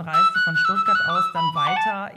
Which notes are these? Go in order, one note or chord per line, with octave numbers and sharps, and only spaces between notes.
E6
F#6
F#6
E6
E6
E6
F#6
D6
E6
B5
D6
F#5
A5